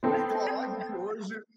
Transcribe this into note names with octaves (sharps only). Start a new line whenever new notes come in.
B3 C4 A4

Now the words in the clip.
Então a live de hoje